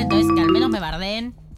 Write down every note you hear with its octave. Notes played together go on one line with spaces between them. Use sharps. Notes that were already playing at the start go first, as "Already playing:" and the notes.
Already playing: F#2 D3 G#3 B3
E4
E4
E4
F#4